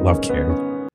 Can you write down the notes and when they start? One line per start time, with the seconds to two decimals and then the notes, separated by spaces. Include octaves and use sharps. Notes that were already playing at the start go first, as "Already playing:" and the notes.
Already playing: G#2 D#3 B3 D#4
0.11 C#4
0.29 B3
0.49 C#4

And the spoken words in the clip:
I love Carrie.